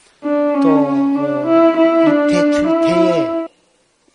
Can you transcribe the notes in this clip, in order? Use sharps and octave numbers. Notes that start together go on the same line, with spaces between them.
D4
C#4
C#4
D4
E4
E4
D4
E4